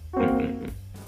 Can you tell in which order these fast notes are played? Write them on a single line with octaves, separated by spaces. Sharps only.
F#4 C4 A#3